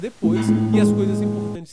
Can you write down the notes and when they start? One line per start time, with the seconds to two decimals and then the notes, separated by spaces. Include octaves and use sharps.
0.24 A2
0.48 A2
0.74 G#3